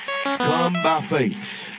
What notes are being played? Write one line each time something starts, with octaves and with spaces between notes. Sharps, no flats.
C#5
C#4
B3
E5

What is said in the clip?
Come by faith.